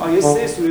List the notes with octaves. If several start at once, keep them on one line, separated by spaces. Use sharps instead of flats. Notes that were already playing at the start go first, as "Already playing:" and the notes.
D3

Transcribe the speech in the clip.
آیه 3 سوره